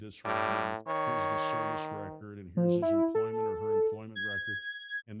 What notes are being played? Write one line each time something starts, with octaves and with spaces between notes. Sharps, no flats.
A2 G3
D#3 C#5
F3
E4
A4
G#6